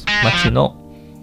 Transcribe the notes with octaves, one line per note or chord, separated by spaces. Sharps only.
G#3
G3
F3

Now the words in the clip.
街の